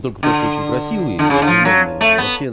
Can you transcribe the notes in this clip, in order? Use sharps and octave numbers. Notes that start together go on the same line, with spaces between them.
D3
D3
C#3
D3
F3
F#3
A3
B3